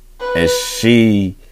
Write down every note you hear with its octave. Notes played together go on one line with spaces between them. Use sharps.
B4